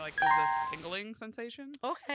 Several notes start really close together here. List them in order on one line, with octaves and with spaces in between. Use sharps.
G#6 G5 A#5 C6